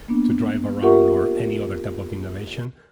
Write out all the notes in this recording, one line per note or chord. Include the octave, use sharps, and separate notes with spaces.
A#3 B3 D4
F4 G4 A#4 E5 F#5 C#6